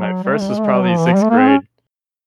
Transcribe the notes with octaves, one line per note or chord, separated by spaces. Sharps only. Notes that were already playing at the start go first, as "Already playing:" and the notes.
Already playing: F#3
G3
A3
G3
G#3
A3
G#3
G3
F#3
F3
E3
F3
G3
A3
A#3
C4
C#4